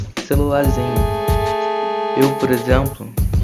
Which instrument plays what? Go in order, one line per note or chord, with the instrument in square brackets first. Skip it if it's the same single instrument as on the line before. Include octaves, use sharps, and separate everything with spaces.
[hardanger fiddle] A3 G#4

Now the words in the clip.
celularzinho. Eu, por exemplo,